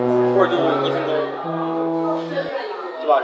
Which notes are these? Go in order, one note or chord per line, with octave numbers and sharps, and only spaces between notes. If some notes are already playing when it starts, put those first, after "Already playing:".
Already playing: B2
C#3
E3